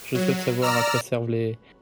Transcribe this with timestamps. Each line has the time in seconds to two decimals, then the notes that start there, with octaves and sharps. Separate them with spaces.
0.15 F#3
0.62 D5 A#5 E6 F6